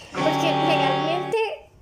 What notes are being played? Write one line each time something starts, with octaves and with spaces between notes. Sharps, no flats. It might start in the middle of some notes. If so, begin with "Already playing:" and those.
D3 F#3 C#4 G4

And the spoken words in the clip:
porque legalmente,